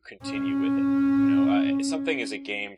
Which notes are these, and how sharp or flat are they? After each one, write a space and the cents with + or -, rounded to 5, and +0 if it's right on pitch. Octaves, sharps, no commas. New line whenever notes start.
C#4 -5